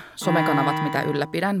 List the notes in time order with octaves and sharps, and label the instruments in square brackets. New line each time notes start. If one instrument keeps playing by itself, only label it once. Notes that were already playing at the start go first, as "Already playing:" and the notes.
[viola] D#3 B5